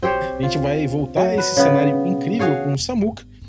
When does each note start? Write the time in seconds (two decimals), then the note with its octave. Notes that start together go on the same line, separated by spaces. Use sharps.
0.03 C4 G4 C5 C#5
0.43 F4
1.17 F#3
1.38 B4
1.57 C#3 B3
2.39 F#4 G#4 C#5 F5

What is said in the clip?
A gente vai voltar a esse cenário incrível com o Samuka,